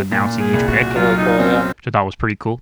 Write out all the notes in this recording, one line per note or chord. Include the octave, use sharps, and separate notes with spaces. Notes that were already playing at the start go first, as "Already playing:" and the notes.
A#2
G#4
C2
F#4
F#3 F4
D#4
C4 C#4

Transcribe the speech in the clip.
announcing each pick, It's really cool. Yeah. which I thought was pretty cool.